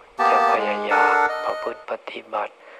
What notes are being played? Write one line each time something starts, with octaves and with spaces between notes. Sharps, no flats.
A#3 B3 G4 A5
G#3
D4 A4 A#4 F#5
D#5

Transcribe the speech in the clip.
จะพยายามประพฤติปฏิบัติ